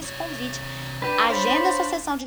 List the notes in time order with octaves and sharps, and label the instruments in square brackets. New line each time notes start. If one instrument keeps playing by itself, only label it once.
[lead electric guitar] C3 C#5
[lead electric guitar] D4 [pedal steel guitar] G4 B4
[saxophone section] C5 C#5 [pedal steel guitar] F5 B5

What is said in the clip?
esse convite, agenda a sua sessão de